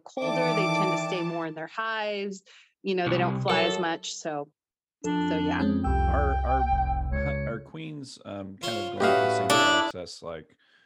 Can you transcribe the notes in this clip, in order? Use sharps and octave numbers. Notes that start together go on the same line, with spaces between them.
D#3 E3 A4 D5 E5 G5 A5 D6
C2
F#2 A4
F2 D4 A4
G#3 C4 C#4
C2 G5 E6
F1
C#2 C#5
F4 C5 C#5 C6
A2 C#4 F#4 G4 B4 D#5 F5
D4 E4 G#4 A4 C#5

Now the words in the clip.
colder. They tend to stay more in their hives. You know they don't fly as much. So so yeah. Are are are queens um, kind of going through the same process like